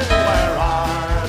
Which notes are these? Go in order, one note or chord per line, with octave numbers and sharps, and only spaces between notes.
C4 E4 D#5 E5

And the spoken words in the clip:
Where are